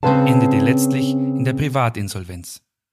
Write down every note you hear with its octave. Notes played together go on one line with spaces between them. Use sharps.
C#3 G#3 C4 B4 F5 A5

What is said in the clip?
endete letztlich in der Privatinsolvenz.